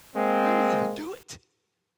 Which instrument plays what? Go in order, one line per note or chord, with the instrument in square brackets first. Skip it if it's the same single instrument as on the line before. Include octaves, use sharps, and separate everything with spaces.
[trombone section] G#3 A#3 C4